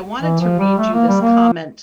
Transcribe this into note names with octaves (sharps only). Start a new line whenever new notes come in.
E3
F3
G3
A3
A#3
G3
A#3